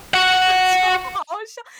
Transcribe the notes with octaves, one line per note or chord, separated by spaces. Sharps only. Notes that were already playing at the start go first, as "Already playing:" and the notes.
F#4 F#5